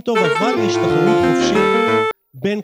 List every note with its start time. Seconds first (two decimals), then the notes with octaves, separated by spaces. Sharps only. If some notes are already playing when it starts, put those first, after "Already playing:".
0.15 A4
0.23 A3 A#4
0.34 A4
0.40 C4
0.45 A4
0.51 G4
0.56 A2 F4
0.72 A2
0.89 D3
1.05 F3
1.22 C4
1.39 D#2
1.55 G3 A4
1.71 A#3
1.88 A2